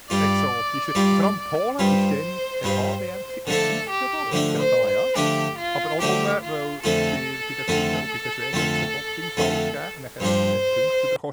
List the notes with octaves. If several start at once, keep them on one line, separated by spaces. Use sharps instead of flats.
G2 G3 F4 D5
G2 G3 F4
G2 G3 F4 C5
G2 G3 F4
D3 F3 A3 D4 A4
G4
D3 F3 A3 D4
C5
C5
D3 F3 A3 D4 G4
F4
D3 F3 A3 D4 G4
F4
F2 D3 A3 F4 A4
F2 D3 A3 F4
F2 D3 A3 F4
F2 D3 A3 F4
G2 F3 D4 F4 C5